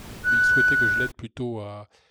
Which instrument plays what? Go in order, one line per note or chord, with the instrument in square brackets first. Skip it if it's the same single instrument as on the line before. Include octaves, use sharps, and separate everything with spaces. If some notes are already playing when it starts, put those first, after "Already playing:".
[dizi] F#6